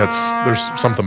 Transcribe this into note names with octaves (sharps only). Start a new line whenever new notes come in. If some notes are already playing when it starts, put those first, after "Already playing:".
Already playing: A#3
B3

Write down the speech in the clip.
that's there's something